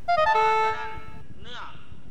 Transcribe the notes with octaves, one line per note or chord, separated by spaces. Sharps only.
F5
D#5
A5
A4